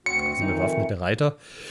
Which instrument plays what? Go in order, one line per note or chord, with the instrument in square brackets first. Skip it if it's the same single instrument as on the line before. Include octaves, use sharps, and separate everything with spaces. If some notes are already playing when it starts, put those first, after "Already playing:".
[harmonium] D2 F#4 [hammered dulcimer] C4 C#5 [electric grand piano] C#7
[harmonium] F2 D#3 [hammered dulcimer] E3 D5 [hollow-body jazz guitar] D#4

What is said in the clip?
quasi bewaffnete Reiter.